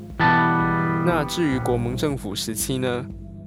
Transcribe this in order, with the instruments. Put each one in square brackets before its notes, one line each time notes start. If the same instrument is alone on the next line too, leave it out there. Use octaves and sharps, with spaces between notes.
[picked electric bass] B2 E3 [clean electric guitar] G3 B3 A5
[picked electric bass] A#1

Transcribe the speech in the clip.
那至于国盟政府时期呢，